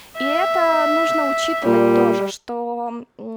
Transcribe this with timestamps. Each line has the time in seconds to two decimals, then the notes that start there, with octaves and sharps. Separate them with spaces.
0.18 E5
1.66 A#2 G3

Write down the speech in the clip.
И это нужно учитывать тоже, что